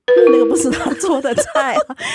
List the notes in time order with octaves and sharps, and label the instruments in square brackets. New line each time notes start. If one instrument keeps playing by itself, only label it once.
[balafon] B4
A#4
E4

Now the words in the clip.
因为那个不是他做的菜，啊，